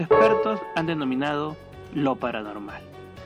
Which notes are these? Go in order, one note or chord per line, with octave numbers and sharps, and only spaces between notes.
A4 C#5